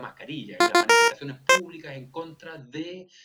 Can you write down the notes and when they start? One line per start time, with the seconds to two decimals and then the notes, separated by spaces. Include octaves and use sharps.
0.60 F4
0.75 F4
0.89 A#4
1.49 C5